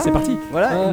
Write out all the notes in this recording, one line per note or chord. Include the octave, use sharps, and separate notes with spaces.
D#4